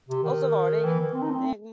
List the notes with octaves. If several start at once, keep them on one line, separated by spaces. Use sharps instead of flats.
C3
D#3
E3
D#3
C4
D#4
C4